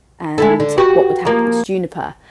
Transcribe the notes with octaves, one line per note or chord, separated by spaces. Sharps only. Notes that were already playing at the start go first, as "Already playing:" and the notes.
G#3 E4 A4
D3
F#4 G4 B4
F3 A#3